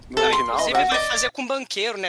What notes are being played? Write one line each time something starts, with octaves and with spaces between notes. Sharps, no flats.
A4
C6
D#5
F#4
D5 D#5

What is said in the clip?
No Não, original, inclusive né? vai fazer com banqueiro, né?